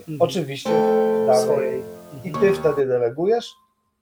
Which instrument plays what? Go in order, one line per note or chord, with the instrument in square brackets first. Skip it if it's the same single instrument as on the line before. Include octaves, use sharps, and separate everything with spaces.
[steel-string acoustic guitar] F2 A3 G5 [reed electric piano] A4 C5
[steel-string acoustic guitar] D#2 [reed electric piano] C#6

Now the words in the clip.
Mhm. Oczywiście w danej. Swojej. I Mhm. ty wtedy delegujesz,